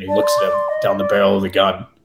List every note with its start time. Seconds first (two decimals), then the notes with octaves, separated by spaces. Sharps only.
0.08 D5 A5
0.24 C6
0.38 D6
0.54 C6
0.69 D#5
1.00 D5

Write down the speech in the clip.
he looks at him down the barrel of the gun